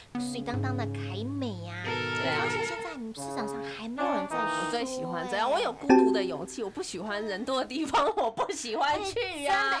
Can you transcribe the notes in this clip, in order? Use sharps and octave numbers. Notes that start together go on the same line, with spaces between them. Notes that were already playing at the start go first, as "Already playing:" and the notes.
C#3 B3
G#2
B2 D#3 A4 A#4
C#3
C#4 D4
D#3 E3 A#3 D#4
C4 F#4 G4 G5 A5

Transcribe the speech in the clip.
水当当的凯美呀，我发现现在市场上还没有人在说。我最喜欢这哎样，我有孤独的勇气，我不喜欢人多的地方，我不喜欢哎去真的啊。